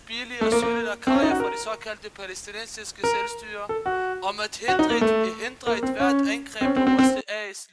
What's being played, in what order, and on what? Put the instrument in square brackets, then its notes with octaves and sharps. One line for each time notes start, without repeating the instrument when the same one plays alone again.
[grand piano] A3
A#3
A#3
C4
C#4
D#4
F#4
A#4
A#4
A4
F#4
F#4
D#4
A#3
A3
A#3
C4
C#4
C4
C#4
C4
C4
C4